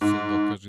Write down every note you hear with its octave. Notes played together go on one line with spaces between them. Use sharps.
G#2